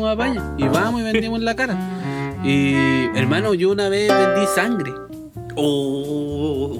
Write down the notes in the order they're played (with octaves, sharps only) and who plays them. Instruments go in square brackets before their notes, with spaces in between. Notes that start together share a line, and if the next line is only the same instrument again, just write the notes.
[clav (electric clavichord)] F#3 B4 D5 G#5 A#5
D2 F5
G#2 C#3 A3 C4 D#4 E5
[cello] F#3
C#3
F#3
E4
A2
[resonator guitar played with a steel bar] C4 G4 D5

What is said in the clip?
me apaña, y vamos y vendimos la cara. Y hermano, yo una vez vendí sangre. Oh,